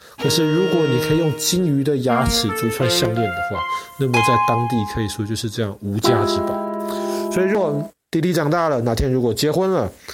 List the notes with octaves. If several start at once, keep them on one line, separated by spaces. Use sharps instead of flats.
D#3 A#4
A#3
A4
F3
F5
C6
G#5 C6
G#3 E4 F4 G4 G5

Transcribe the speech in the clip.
可是如果你可以用鲸鱼的牙齿做一串项链的话，那么在当地可以说就是这样无价之宝。所以，如果弟弟长大了，哪天如果结婚了，